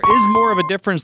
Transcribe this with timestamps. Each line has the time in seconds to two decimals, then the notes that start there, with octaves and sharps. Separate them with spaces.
0.04 C#6
0.10 C6
0.35 C6